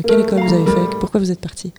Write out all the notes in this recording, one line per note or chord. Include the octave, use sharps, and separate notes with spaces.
A#3
A3 A#4
A3
F5 A#5
G3
G3 A#4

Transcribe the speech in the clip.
Quelle école vous avez fait? Pourquoi vous êtes parti?